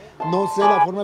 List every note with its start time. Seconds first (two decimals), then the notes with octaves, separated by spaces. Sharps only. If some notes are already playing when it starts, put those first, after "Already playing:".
0.20 A5 C6
0.61 G#3 D5 G#5 B5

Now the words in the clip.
No sé la forma